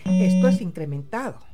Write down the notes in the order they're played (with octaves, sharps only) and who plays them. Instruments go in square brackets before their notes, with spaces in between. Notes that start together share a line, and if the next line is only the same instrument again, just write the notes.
[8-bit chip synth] F#3